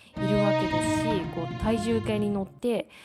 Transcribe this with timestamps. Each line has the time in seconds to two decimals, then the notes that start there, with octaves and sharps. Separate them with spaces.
0.17 C3 D#4
0.64 C3
0.71 A#2
0.84 G#2
0.97 C3
1.10 D#3
1.24 C#3 F4
1.37 C3
1.51 A#2
1.68 F2
1.77 F#2
1.91 G#2
2.04 A#2
2.18 D#3
2.31 C#3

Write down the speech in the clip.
いるわけですしこう体重計に乗って